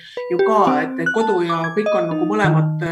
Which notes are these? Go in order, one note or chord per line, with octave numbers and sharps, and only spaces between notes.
B4
G4
C4
F#6
A5
D6
G#6
D#5
D#4
D#3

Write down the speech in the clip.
ju ka, et kodu ja kõik on nagu mõlemad,